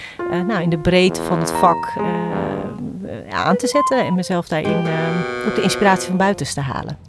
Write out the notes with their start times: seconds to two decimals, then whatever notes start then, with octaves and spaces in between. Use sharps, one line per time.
0.19 F4
1.06 E2
1.55 A#5
1.99 G#3
2.30 G2
3.49 B4
3.61 B4
3.73 C6
3.92 B5
4.15 C5
4.65 G#3 B3 G4
4.85 B2 A#3
5.49 F3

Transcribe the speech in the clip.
nou, in de breedte van het vak aan te zetten en mezelf daarin ook de inspiratie van buiten te halen.